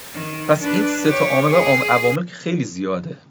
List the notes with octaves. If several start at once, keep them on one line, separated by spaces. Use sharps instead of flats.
D#3
D4 B4
G4 C#5
G#4